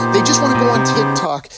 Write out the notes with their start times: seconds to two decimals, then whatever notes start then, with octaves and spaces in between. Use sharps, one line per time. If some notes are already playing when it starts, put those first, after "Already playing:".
Already playing: A#2 B3 D#4 G4 C5
0.55 A#2
0.75 C3
0.95 C#3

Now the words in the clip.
They just want to go on TikTok.